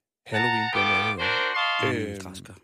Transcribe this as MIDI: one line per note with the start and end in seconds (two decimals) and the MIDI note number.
0.33 0.69 78
0.33 0.69 81
0.33 0.69 82
0.73 1.11 59
0.73 1.11 65
0.73 1.11 69
0.73 1.11 79
0.73 1.11 86
1.19 1.51 62
1.19 1.51 66
1.19 1.51 70
1.19 1.51 72
1.55 1.89 75
1.55 1.89 77
1.55 1.89 81
1.55 1.89 84
1.55 1.89 85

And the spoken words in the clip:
Halloween blandt andet, ja. Mm, Øhm, græskar.